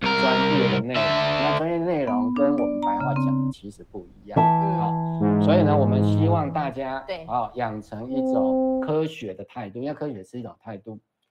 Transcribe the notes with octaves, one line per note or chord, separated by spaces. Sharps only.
C2 A#4
D3 E5
B3
D4
D5
A#5
C#3
C4
E3 E5 A5
G#2
C4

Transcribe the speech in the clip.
专业的内容，那专业内容跟我们白话讲的其实不一样，嗯，好，所以呢，我们希望大家对啊，养成一种科学的态度，因为科学是一种态度。